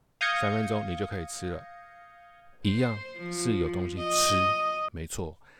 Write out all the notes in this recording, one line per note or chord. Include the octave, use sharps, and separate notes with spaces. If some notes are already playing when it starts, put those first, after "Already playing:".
F5 D#6 G6 G#6 A#6 C#7
C5
F3
D#5